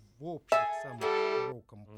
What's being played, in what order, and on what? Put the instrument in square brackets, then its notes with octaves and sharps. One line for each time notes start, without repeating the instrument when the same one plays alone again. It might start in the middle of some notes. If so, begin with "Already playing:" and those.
[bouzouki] G#4 A4 G#5 [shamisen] E5
[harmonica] G3 [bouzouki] E4 F#5 [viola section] A4